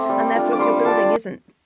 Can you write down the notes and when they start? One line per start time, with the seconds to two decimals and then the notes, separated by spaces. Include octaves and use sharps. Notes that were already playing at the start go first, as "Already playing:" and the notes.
Already playing: A3 C4 C6 D6
0.09 G3
0.34 D4 F4
0.53 D6
0.59 G3 C6
0.85 D4 F4 A5